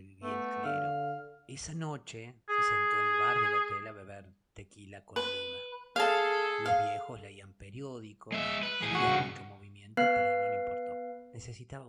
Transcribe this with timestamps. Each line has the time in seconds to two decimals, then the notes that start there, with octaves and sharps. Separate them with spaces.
0.23 A3 B3
0.65 D3 F5
2.49 G#4
5.16 B4
5.96 G#4 A4 F5 A5
6.66 F5
8.32 G#3 E5
8.63 B4
8.82 A2 G#4
8.95 F#4
9.07 G2 C#3
9.97 B3 B4 F5 F#6 C7